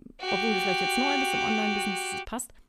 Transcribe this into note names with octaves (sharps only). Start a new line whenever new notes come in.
F#4 G4